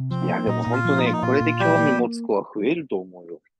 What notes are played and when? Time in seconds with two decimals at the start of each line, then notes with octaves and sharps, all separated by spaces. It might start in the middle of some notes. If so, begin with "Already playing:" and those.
Already playing: C3
0.11 F3 C4 C5
0.29 A#3
0.47 A#2 D#4 D#5
0.63 A#2 D#5
0.72 F4 F5
0.85 F3
0.98 D#4
1.03 A#3 F4
1.13 D#4
1.22 A#2 F4
1.41 A#2
1.59 F3 G3 G4
1.79 A#3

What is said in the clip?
いや、でも本当ね、これで興味持つ子は増えると思うよ。